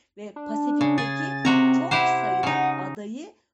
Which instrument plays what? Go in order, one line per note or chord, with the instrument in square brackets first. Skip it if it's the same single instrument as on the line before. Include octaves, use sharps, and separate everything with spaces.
[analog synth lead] D4
[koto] C#3
[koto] G#4 [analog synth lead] A6
[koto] C3 F#4 A#5 [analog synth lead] C4
[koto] E4 G4 C5 [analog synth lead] F#5
[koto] C#3 D#4